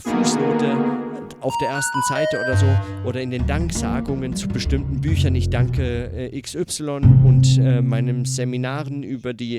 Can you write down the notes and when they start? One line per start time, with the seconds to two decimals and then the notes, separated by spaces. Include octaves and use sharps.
0.04 D3 D#3 A#3 B3 F#4 G#4
1.50 A#5
1.75 F#6
1.94 B5
2.15 D#5
2.34 G6
2.53 G2
3.39 D1
3.60 E3
3.75 A#3
4.08 F3
4.32 G3
4.50 F2
4.65 D2
4.78 C#3
5.08 F1
5.54 B2
5.77 E2
7.03 C3 C4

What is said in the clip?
Fußnote äh, auf der ersten Seite oder so oder in den Danksagungen zu bestimmten Büchern. Ich danke äh, XY und äh, meinen Seminaren über die